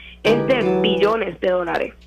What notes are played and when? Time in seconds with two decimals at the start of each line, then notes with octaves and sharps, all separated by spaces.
0.25 D3 E3 G#3 D#4 G4 B4
0.61 E3 F#3 A5